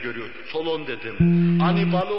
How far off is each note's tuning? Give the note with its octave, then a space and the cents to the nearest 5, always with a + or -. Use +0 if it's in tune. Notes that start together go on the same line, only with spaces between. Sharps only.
F3 -30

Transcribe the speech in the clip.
görüyor. Solon dedim. Anibal'ı